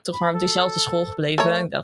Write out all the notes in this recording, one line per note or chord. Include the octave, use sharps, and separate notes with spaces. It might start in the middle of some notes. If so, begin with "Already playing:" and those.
B5
A4
A3 A#4 C#5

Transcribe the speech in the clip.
Toch maar op diezelfde school gebleven. Ik dacht, okay.